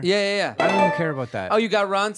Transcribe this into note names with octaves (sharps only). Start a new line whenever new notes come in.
E5
A5
D5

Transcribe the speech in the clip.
Yeah, yeah, yeah. I don't even care about that. Oh, you got runs?